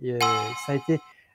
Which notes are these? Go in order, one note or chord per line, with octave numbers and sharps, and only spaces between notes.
F#5 G#5 C6 E6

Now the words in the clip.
Et ça a été